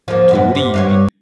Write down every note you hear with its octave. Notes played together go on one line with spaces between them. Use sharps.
F3 A#3
F#2 B2 B3
C3
G2 F4 C#5